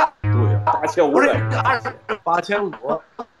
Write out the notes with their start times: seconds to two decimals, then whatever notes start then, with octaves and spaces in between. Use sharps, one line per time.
0.24 G#2
1.34 A2